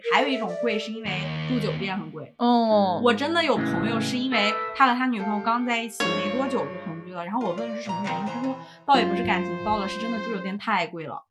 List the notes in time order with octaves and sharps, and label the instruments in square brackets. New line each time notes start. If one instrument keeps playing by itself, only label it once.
[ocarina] A#4
A4
E5
D5
A4
[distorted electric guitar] D#2
[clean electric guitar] G#2
A2 C#3 E3 G#3
A4 B4 E5
[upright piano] G4 A4 F5
[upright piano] G2 F3 G#3 [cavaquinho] C#5
[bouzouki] A3 F4
D5
A#2 E3 A#5
D3 D#3 C4 A#4
E3 C5 A#5
E3
[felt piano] F#2 [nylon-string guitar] F4 [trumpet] C5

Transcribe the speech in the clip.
还有一种贵是因为住酒店很贵。哦，我真的有朋友是因为他和他女朋友刚在一起没多久就同居了，然后我问是什么原因，他说倒也不是感情到了，是真的住酒店太贵了。